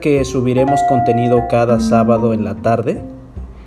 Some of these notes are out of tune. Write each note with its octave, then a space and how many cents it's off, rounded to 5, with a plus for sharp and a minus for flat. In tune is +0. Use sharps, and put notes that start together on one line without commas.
G4 -45
F5 +15
A3 +30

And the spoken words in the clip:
que subiremos contenido cada sábado en la tarde,